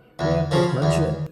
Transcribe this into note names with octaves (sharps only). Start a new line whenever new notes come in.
E2 D3
C#3 F3
D#3
E2 D3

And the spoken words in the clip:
nghe cuộc nói chuyện